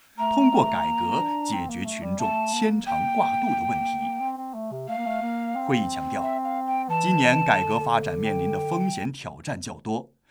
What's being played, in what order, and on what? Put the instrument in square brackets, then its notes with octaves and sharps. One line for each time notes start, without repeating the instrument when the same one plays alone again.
[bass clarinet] A3 [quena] A#5
[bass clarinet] A3
A#3
D4
C4
A#3
A3
G3
[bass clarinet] A3 [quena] A5
[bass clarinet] A#3
[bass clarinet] A#3 [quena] G5
[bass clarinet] C4
C4
A3
C3
[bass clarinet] A3 [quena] F5
[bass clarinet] A#3
A3
A#3
C4
[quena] E5
F5
G5
[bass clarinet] E3 [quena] A5
[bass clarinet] E3
D3
[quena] G5